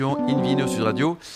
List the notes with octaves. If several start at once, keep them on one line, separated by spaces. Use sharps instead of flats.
D4
B3
C4
F#3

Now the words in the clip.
Invino Sud Radio